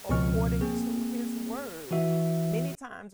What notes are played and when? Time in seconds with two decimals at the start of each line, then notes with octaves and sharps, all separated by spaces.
0.09 C#2 B2 F3 C4 C#6 F6
0.61 A#3 C4 G#4
1.91 E3 F#4 E5